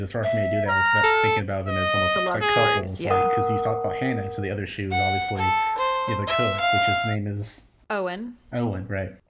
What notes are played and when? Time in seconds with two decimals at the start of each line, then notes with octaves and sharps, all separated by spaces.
0.24 E5
0.68 A#5 F6
1.04 A4
1.68 D#5
2.42 G#4
3.10 A#4 F#5 D#6
4.91 F#5
5.37 A4
5.78 C5
6.27 E5
6.60 F5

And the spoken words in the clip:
it's hard for me to do that without thinking about them as almost The love like stories, couples. yeah. Because you talk about Hannah, so the other shoe is obviously you know, the cook, which his name is Owen, Owen, right?